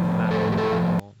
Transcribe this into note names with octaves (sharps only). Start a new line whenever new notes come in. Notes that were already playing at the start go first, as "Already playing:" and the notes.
Already playing: A2 F3
A2 A4
G4
A4
F3